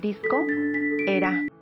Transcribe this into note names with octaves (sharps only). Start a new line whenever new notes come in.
A4 B6
D4
A6
D4
D4 B6
A4
D7
D4
D4 B6